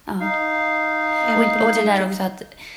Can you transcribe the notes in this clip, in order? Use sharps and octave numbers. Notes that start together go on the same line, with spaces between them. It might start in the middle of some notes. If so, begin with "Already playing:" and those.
D#4 F5